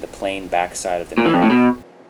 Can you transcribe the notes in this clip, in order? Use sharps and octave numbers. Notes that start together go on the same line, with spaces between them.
A#2
E3
F2
A2
B2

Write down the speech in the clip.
the plain backside of the mirror.